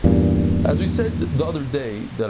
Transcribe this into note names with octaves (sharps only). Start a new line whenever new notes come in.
E2 G2 A#2